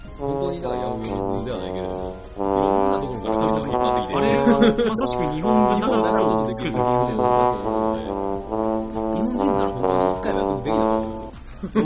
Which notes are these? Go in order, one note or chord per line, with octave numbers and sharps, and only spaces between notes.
C#3
B2
G2
F#2
G2
A2
B2
C#3
B2
B2
A2
B2
B2
A2
G2
A2
A2
G2
F#2
G2
A2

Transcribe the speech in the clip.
本当にだから八百万ではないけれども、いろんなところから引っ張ってきて、あれはまさしく日本が日だからこそこそできる作ったゲームだよねそうだと思う。ので、日本人なら本当に一回はやっとくべきだと思うんで